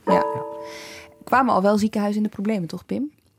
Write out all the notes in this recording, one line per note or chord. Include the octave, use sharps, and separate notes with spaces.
E4 A4 D5 A5 B5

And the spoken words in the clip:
Ja. ja. Kwamen al wel ziekenhuizen in de problemen, toch Pim?